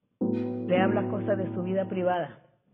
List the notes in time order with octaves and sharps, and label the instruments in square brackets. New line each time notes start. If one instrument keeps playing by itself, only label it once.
[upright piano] A2 F#3 B3
A2 F#3 B3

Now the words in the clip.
Le habla cosas de su vida privada.